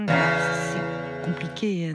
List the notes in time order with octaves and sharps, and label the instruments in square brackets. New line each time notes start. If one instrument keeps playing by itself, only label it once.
[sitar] E2 C#3